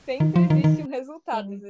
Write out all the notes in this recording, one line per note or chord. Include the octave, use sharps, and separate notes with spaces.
D#3
F3
D#3
D#3